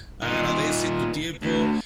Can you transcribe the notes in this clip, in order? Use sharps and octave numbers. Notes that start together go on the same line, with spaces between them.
A#2 D#4
D2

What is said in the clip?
agradece tu tiempo,